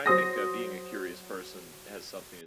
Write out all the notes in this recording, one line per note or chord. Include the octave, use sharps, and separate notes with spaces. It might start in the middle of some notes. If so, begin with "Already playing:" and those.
F#3 C5 D#6 A#6